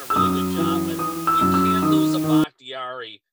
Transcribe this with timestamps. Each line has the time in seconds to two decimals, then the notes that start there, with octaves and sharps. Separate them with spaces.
0.10 E6
0.16 F#2 D#6
0.58 E3
0.99 E3 D#6
1.27 E6
1.41 F#2
1.54 E6
1.82 D#3 D#6
2.24 D#3